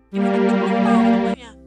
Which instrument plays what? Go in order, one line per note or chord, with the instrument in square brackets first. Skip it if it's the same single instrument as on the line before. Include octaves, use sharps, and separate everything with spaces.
[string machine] G3 A#3